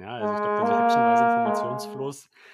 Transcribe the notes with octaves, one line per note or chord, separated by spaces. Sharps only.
G#3
A#3
G#3